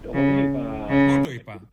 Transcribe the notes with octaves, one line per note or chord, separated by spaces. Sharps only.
C#3
C#3